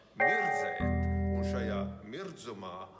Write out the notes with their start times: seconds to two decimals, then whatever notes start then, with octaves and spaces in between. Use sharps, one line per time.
0.20 G#4 C#5 D5 F#5 G5 A#6 C7
0.80 E2 B2 G3